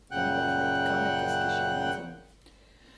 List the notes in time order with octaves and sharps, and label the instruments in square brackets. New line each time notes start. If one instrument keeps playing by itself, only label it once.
[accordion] F#2 A#2 C#3 F#5 G5 F#6